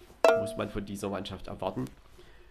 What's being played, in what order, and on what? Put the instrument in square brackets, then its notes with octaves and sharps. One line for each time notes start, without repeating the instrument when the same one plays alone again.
[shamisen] A#3 E5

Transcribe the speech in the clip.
muss man von dieser Mannschaft erwarten.